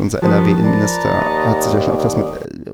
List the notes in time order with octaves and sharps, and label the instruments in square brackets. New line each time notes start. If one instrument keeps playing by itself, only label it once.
[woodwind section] C#3 G#3 B3 [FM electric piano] F3 A#4 C5 [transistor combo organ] G4 A5
[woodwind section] B4 A5 A#5 [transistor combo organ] D5
[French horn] D#2 [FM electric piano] C#6 D#6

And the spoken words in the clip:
unser NRW-Innenminister hat sich ja schon öfters mit äh,